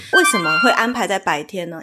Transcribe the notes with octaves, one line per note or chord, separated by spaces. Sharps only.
G6
D6
C6
F6